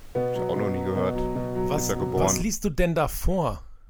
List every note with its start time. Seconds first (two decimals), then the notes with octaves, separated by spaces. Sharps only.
0.15 B2 B3
0.35 F#3
0.56 B2
0.75 F#3
0.96 B2
1.15 F#3
1.35 B2
1.55 F#3
1.76 B2
1.95 F#3
2.16 B2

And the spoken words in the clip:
Hab ich auch noch nie gehört. was, Ist er geboren. was liest du denn da vor?